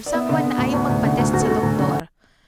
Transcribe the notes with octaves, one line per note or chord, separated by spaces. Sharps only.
D5
B3 E5
D3
B3
D2
D2
D2
D3
D2
D2 F#4
A4
D3 F#4
D2
D3